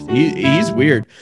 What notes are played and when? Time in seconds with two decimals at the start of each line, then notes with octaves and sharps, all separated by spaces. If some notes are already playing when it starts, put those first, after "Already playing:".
Already playing: D2 D3
0.08 A3 F#4
0.26 F#3
0.43 A2 E4
0.61 G3
0.78 A2